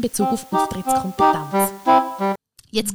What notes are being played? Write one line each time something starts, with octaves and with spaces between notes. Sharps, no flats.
C4
D#4 G4
C4
D#4 G4
G3
C4 E4
G3